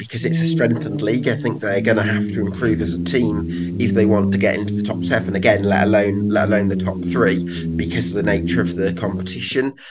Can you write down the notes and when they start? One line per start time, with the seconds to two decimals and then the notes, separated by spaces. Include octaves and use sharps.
0.20 E3
0.50 D#3
0.79 D3
1.08 D3
1.67 A2
1.97 G#2
2.26 F#2
2.55 E2
2.84 F2
3.13 E2
3.43 F2
3.72 G2
4.60 G#2
4.89 F2
5.18 F#2
5.48 G2
6.06 G#2
6.35 G2
6.64 F#2
6.94 F2
7.52 E2
7.82 F2
8.11 E2
8.41 F2
8.69 F2
8.98 F#2